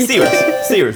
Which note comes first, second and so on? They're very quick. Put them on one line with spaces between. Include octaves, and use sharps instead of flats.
E5 C5 G5 D5